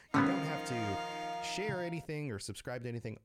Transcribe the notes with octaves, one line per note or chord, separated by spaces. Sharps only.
D3 D#3 F3 G3 B3 C#4 D#4 F5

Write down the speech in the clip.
You don't have to share anything or subscribe to anything.